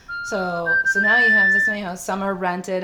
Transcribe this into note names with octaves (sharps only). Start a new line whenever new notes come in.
F6
G6
G6
G6
A6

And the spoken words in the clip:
So, so now you have this many homes. Some are rented